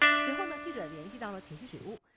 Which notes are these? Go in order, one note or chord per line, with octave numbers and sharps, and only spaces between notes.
D4 E5